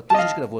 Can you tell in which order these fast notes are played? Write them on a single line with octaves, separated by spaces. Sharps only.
A5 D#5 F5